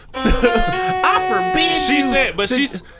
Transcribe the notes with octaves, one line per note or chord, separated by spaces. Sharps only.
C4
F4
F#4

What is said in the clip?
I forbid she you. said, but to- she's